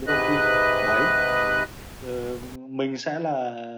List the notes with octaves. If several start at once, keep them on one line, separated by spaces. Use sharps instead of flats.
G#2 C3 B4 D#5 F#6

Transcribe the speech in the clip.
cái thông tin. Đấy. Ừ, mình sẽ là